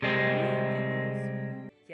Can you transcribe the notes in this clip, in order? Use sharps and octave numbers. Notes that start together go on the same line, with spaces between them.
C3 G3 G#3 C4